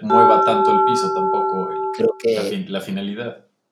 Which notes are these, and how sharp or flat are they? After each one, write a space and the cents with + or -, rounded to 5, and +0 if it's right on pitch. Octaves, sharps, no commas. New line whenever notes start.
G4 -30 A5 -30 E6 +45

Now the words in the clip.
mueva tanto el piso tampoco creo que, la, finalidad.